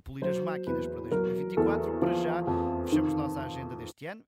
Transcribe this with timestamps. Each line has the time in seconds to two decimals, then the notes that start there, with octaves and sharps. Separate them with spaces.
0.22 F#3 C5
0.67 E2 B4
1.11 F#3 A#4
1.57 E2 A4
2.02 F3
2.47 F2
2.92 D#3